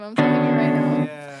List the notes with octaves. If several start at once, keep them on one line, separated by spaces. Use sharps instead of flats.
D3 D#3 B3 C#4 D4 F#4